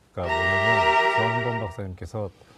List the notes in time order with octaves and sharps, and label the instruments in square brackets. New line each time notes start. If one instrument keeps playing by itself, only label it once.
[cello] G4 A#4 [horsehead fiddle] E5 A#5